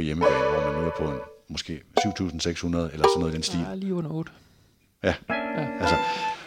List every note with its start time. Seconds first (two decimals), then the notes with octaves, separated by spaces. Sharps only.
0.21 A4 B4 C#5 D5
1.97 B4 F5 F#5
3.04 G4 A#4 B5
5.30 A#3 C#4 D4 E5 G#5
5.84 B4 F5 A5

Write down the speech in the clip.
hjemmebane, hvor man nu er på en måske 7.600 eller sådan noget i den stil. Ja, lige under 8. Ja, ja. altså,